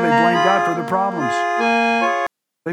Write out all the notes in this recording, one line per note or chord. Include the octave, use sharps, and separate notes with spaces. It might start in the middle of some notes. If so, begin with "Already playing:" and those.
Already playing: A#3
A#5
F4 G#4 B5
A#3
F4 G#4
A#3 G#5
F4 G#4 C#5